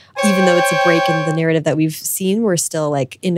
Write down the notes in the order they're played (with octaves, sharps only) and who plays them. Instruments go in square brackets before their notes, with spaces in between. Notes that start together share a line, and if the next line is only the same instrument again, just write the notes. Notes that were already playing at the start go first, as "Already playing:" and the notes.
[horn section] C5 C#5 G5